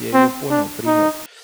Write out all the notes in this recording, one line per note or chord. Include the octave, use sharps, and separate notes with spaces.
C4
D4
D#4